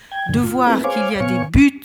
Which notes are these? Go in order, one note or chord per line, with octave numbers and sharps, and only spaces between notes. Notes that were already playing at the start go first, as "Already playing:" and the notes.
G5 G#6
F#2 A#2 D3
F4
A#3 C4 E4 G#4 B4
C5 C#5 F5 G#5 D6
A#2 B3 C#5 F5 G#5 C#6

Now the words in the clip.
de voir qu'il y a des buts